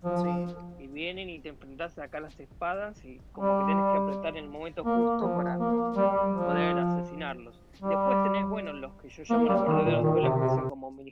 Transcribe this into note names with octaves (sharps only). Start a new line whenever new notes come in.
F3
G3
A#3
F3
A#3
G3
F3
G3
A#3
G3
D#3
A#2
D#3
C3
C3